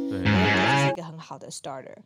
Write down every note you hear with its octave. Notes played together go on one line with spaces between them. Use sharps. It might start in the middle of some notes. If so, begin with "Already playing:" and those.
Already playing: C#4 E4 B4
G#2
F#2
G#2
F#2 E4 G#4 C#5 G#5
C#3